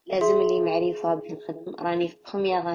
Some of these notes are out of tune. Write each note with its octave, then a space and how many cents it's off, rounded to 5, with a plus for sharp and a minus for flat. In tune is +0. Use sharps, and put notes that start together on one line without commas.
G#4 +20 E5 +0 C6 +0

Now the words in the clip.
لازم لي معرفة باش نخدم راني في première